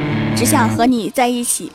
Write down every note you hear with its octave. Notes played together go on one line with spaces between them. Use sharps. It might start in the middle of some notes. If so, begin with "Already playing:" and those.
Already playing: D3 D#4 F4
A2
A2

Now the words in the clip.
只想和你在一起。